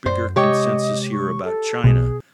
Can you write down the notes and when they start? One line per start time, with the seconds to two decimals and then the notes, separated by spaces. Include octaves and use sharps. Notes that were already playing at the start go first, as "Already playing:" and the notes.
0.06 F#2 C5 D5
0.36 C3 G#3 G4 C#5 D#5 G5
1.13 C#6
1.44 A4
1.84 B1 B2 G#4